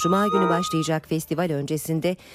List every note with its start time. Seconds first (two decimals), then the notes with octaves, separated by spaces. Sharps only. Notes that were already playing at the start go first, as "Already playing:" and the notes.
Already playing: D#6
0.30 E4 G4 A#4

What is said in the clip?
Cuma günü başlayacak festival öncesinde